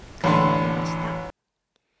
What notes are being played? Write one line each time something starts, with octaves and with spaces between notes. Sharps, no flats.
A1 A2 D3 A5 C6